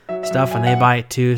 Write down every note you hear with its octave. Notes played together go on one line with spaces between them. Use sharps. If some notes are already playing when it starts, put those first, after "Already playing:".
F#3 E5
E5
F#2
F#2 G#5
F#5